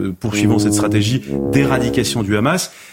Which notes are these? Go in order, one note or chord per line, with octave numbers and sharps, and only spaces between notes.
G#2
C#2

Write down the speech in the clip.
poursuivant cette stratégie d'éradication du Hamas,